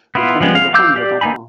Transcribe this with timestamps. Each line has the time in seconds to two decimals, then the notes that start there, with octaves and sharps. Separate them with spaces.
0.15 B3 E4 F4
0.40 F3 G3 G#3 B3
0.55 F5
0.74 F5 D6 E6 G6
0.96 G4 D5
1.21 A#3 B3 D#4 G#5 B5